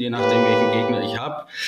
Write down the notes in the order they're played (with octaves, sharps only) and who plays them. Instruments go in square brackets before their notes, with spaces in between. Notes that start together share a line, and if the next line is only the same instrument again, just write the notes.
[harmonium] A2 A#3 G4 [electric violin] B4